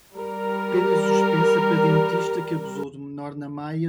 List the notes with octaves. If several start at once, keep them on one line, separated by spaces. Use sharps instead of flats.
G3 A#4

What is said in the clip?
Pena suspensa para dentista que abusou de menor na Maia.